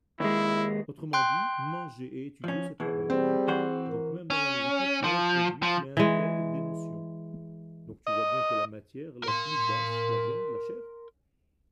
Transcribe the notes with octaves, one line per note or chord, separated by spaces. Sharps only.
D#2 G#3 E4
G5 C6 F#6
F3 C#4
B2 E3 G#4
G3 C4
E3 F#4 C5
A#4
C#4
F3
F3
E3 G#3
D#5
A#4 C6